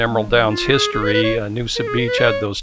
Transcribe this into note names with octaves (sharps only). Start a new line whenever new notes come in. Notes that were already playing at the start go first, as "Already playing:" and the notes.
G#3
F#3
D#4
F4
G#4
G#4
B4
B4
C#5
A#4
G#4
A#4
B4
C#5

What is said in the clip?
Emerald Downs history. Uh, Noosa Beach had those